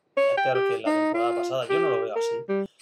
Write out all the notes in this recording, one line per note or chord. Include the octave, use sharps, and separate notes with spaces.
C#5
G5
G4
D#4
F4
G4
A#4
G3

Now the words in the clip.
es peor que la temporada pasada. Yo no lo veo así.